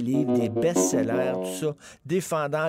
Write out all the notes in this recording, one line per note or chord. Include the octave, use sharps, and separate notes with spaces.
B2
B2
A#2
A#2
F#2
F2
F#2